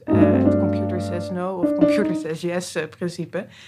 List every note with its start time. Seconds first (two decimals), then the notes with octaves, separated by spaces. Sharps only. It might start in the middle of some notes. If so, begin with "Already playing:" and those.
0.08 G2 F#3 A3 D#4
0.21 D4
0.33 C4
0.45 D4
1.63 D4
1.81 D4
2.01 D#4